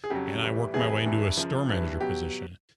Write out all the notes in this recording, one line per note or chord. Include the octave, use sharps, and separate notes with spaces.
G#4
F2 C#3 F#3 G4
A2 E3 G3
F2 C3 E3 G3 G#4
G2 E3 G3
F#2 C#3 F3
G2 E3 G3
B2 F#3 G4